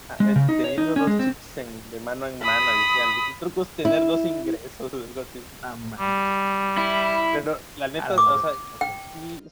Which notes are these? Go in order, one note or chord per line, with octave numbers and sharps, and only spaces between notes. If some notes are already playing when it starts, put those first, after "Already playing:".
G#3
C#3
D#4
C#5
D#4
C#4
G#3
C4
B5 D#6
E4
G3
E4
D6
G5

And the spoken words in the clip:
a- es- teniendo dos chichis en- de mano en mano. Y decían, el truco es tener dos ingresos o algo así. Ah, man. Pero la neta, Ah, o sea, sí,